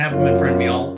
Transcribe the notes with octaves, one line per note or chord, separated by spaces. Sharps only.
F#2 C#4 F4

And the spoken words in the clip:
have them in front of me. I'll.